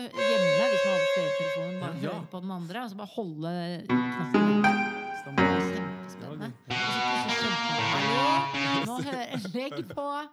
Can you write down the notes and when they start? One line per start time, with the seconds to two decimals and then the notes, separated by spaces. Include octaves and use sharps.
0.15 C5 C#5
3.89 B2
4.34 G#3
4.64 G5
5.38 F#2
6.71 B2
7.29 A#3
7.79 A2
7.95 C#3
8.54 C#3